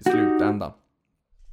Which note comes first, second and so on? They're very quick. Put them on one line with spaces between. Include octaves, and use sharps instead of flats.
F#4 G4 D#4